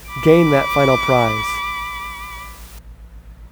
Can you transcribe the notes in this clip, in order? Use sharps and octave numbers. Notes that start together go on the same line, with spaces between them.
B5 D6